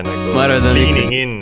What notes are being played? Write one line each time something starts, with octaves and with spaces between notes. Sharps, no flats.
F#2 D#4 C#5
D#2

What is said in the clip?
nagu arvan, et nad leaning in.